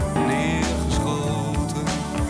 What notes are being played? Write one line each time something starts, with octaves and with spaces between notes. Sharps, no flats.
E2 G#2 D3 D#4 G4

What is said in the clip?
neergeschoten.